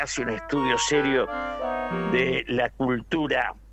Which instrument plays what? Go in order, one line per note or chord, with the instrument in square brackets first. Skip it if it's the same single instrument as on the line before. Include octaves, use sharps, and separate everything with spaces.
[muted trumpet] E4
[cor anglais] A#4 [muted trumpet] A#5 [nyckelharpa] C#6
[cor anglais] G4 [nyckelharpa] A4 [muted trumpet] B4 [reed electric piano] G#6
[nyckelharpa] C4 D4 [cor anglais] D5 [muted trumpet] F5
[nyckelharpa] B3 C#5 [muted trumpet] D#4 [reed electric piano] C5 E5 F#5
[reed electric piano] F3 G4 [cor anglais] A#3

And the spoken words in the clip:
hace un estudio serio de la cultura